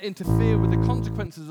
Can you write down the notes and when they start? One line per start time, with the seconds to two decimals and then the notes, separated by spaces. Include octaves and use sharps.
0.25 A1